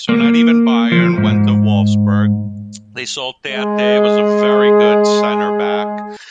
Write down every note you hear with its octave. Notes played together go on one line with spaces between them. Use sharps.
A#3
F3
G#2
G#3 G#4